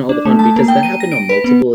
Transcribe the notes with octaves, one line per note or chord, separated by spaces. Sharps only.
D4
A3
A5
A#3
G5
D#7
A#6
D7
B4
B3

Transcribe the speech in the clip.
all the fun because that happened on multiple